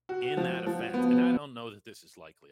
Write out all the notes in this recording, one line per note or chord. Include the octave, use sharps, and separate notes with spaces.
F#4
F3
F3
B3